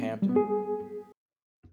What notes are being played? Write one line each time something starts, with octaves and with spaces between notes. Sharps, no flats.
G3
B3
G#4